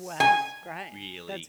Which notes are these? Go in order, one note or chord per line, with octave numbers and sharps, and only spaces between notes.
G#5